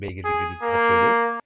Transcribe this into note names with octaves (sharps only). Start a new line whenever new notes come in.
G#4
A#3